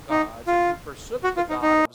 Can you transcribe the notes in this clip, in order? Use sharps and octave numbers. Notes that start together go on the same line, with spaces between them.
D#4
F4
F#4
F4
D#4
D#4